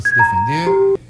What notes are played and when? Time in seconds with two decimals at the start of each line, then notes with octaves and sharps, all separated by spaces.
0.05 G#6
0.19 A#5
0.67 G4